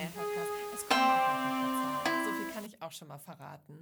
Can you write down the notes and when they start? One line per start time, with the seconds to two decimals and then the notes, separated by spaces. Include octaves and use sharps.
0.15 G#4
0.90 C4 C5 D5 E5 G5
2.05 E4